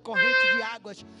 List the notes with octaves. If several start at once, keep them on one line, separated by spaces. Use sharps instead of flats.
C5